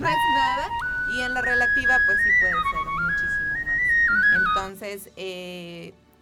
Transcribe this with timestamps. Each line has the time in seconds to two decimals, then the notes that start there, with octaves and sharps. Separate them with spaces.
0.05 B5
0.12 A#5
0.47 B5
0.58 A#5
0.70 A#5
0.81 F#6
1.44 A#6
1.50 G#6
1.84 G#6
2.19 A#6
2.30 B6
2.41 A#6
2.53 D#6
2.64 C#6
2.75 C#6
2.87 C#6
2.98 F6
3.09 G#6
3.55 A#6
3.66 A#6
3.79 B6
3.89 A#6
4.08 F6
4.15 F#6
4.23 G#6
4.36 F#6
4.46 D#6